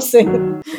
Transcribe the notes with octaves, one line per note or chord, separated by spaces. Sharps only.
D#3 F#3